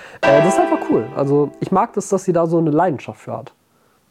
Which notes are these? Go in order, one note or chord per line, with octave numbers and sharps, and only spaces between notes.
A3 E4 G4 E5